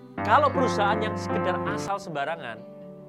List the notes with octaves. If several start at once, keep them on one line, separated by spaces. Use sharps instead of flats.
G2
F3
C4
G2
F3 C4
D3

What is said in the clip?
Kalau perusahaan yang sekedar asal sembarangan,